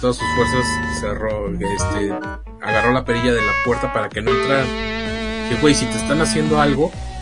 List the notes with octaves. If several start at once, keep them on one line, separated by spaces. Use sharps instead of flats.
G#1 D#2 A4 B5
F3
A#5
E2 G2 F#4 A#4 D#5
D#4 A4
B2 F#3 B3
G3 F#6
G#5
E4
C#5
C#4
A3 G4 D#6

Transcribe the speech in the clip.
todas sus fuerzas cerró, este, agarró la perilla de la puerta para que no entraran. Que güey, si te están haciendo algo,